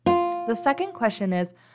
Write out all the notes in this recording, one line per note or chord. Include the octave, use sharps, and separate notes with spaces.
F4